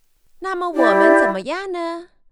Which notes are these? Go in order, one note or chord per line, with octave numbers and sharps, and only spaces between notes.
E4 G4 D5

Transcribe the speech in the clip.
那么我们怎么样呢？